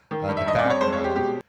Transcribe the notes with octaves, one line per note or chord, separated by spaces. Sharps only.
D#3
G2
E5
G2 D#5
C4 D5
C#5
G#3 C5
C#5
G#3
G4
B2 G4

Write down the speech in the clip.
uh, the background.